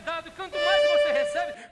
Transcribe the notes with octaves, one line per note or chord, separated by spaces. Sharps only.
D5